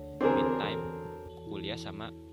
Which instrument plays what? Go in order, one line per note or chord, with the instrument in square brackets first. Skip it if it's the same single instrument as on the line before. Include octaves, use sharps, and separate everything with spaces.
[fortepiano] C4 D4 G#4 A#4